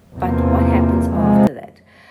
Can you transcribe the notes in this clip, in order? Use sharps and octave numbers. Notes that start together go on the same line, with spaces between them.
E2 C3 F3 A#3
C3 F3 G#3